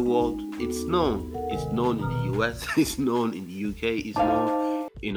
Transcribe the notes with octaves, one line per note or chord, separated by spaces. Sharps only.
G#3 C#4 D#4
D#2 B3 F#4 A4 D6
G2
A4 A#4 F#5
C3 D#3 G#3
G2 B2 D#3 A#5 D#6 F6
D#4 C5 F5 A5 D6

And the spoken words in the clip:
world. It's known. It's known in the US, it's known in the UK, it's known in